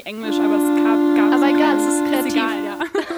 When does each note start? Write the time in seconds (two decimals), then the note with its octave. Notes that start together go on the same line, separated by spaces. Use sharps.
0.24 D4 F4